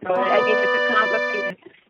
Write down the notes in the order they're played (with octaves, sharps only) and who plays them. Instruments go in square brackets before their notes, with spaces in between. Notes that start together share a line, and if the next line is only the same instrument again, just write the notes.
[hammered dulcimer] B3 [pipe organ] D5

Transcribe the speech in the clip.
So I mean it's a complicated